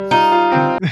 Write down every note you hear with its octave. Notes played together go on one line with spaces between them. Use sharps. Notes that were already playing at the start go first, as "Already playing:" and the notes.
Already playing: G3
D#4 F4
F4
C4